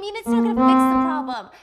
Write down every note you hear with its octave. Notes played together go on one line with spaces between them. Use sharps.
A#3
C4